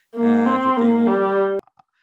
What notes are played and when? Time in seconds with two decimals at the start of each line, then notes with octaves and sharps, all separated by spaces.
0.15 A#3
0.46 C4
0.76 A#3
1.07 G3